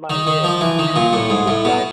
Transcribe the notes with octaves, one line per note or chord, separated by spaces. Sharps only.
D#3
D#3
F3
E3
D#3
A#2
A2
G#2
A2
B2